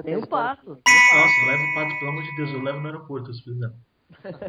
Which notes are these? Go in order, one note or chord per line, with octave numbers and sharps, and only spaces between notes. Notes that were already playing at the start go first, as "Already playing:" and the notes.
B5 B6 C#7 D#7